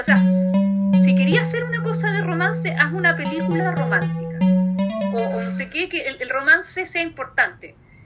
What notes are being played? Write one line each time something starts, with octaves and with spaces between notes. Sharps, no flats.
G3
F#3
G3
F#3
E3
F#3
F#3
E3
E3
E3
F#3
G3
A3
G3
F#3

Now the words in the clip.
O sea, si querías hacer una cosa de romance, haz una película romántica. O, no sé qué, que el, romance sea importante.